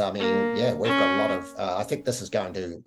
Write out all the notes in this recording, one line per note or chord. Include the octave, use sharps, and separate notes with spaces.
A#3
C#4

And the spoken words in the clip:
I mean, yeah, we've got a lot of, uh, I think this is going to